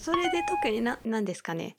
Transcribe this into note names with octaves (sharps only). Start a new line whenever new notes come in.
C#6
F#5
G#5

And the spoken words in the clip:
それで特にな何ですかね？